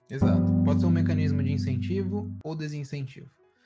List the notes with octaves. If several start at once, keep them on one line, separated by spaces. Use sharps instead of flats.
G2 F3 G3 B3